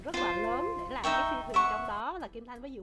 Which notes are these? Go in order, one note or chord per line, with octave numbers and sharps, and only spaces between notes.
F4 C5
D#4 E5 G5 C#6
E5 F#5 C#6